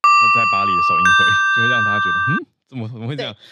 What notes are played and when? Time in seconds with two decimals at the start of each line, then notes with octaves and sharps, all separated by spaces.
0.04 D6
1.05 G6